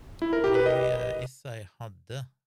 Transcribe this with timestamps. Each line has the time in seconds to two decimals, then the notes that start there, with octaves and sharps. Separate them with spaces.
0.22 E4
0.33 A#4
0.44 G4
0.55 B4
0.66 D#5